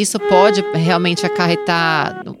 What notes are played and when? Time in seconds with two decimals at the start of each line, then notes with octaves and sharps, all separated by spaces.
0.22 G#4
0.84 A4
1.15 G#4
1.77 F#4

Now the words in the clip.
Isso pode realmente acarretar